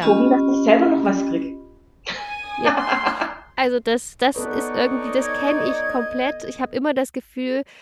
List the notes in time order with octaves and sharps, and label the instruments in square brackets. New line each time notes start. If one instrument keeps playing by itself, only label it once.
[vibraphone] C#4 F4 G4 D#5 B5
[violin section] G#5
C6
[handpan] B3 A4 B4 [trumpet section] D#4 C#5 D5
[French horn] D#5 [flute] G#6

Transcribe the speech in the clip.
ich gucken, dass ich selber noch was kriege. Ja. Also das, das ist irgendwie, das kenne ich komplett. Ich habe immer das Gefühl,